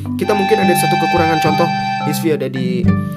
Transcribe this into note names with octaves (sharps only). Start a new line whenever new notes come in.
G5 A5